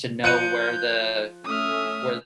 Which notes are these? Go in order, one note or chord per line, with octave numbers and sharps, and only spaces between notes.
F3 A#5 F#6 G6 C#7 D#7
A3 C#4 E5 D#6 F6